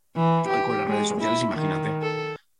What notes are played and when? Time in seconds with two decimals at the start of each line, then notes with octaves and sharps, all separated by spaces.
0.16 E3
0.48 G4
0.88 G#3
1.20 E4
1.54 D#3
2.02 A4